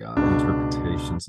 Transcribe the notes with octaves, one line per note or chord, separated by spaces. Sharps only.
C#2 B2 D4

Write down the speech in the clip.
uh, interpretations